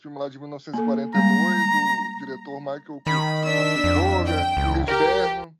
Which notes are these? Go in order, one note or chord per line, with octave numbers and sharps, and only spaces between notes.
A#3 A4
G3 G#3 A#3 A#5
D#3 B5
D4 E6 B6
F2
G5
C#2
G4 A#4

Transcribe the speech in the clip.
Filme lá de 1942 do diretor Michael Curtis, Humphrey Bogart, Ingrid Bergman.